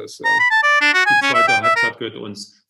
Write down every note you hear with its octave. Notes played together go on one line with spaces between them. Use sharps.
A#5
B5
A5
D5
D4
F#4
G#5
C#4
E5
G5
E5
A#4